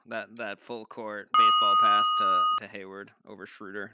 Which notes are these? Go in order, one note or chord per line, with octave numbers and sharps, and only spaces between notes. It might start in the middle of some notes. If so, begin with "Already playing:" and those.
D#6